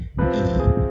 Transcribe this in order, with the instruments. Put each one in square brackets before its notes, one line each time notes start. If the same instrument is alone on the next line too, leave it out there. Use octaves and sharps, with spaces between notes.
[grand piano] C3 F3 C4 [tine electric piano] B4
[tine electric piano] G#4